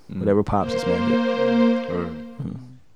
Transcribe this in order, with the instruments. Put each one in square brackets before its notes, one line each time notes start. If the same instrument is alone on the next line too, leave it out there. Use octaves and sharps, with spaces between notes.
[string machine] A#3 C5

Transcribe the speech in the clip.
Mm. Whatever pops, it's magic. Or